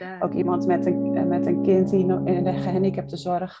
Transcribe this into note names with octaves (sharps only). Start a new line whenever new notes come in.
A#2 G#3 C#4
C#2 C#3 G3